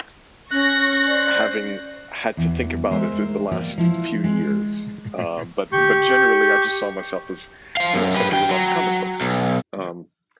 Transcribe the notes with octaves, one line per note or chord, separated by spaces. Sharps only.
C#4 C#6 F#6 A#6
C5 D5
E2
G#3 A#4 C5 E5
G3 A#3
F3 E4
G#3
G4 C#6 G6
C5 F5
F#2
G4 B4
D#3 G5
F#3
B1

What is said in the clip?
having had to think about it in the last few years, uh, but but generally, I just saw myself as you know somebody who loves comic books, um,